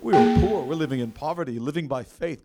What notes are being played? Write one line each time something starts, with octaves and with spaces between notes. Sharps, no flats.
A#3 G#4 G5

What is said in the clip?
we were poor. We're living in poverty, living by faith.